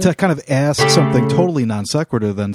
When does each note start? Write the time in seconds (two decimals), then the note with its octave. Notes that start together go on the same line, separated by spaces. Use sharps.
0.78 C#3 A3 G4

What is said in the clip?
to kind of ask something totally non sequitur, then.